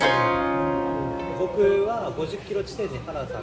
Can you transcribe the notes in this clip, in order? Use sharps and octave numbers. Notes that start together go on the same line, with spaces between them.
C#4 D#4 F4 C5